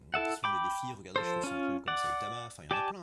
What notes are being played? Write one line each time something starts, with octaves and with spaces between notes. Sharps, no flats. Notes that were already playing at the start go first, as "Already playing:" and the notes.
E4 A4 E5 F#5
G5 B5 D6
F3 A4 C5
C#4 F4
D5 F#5
G4 D5 G#5 A5